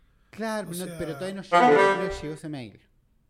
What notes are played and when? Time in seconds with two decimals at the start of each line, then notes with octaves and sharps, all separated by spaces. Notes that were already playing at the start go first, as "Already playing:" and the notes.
1.52 F3
1.60 B3
1.68 D3
1.76 G3